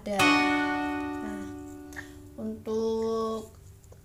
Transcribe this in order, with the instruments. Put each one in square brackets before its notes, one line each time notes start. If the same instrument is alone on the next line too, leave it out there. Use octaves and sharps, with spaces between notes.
[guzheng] D4 F#4 D#5 F#5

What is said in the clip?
ada. Nah, untuk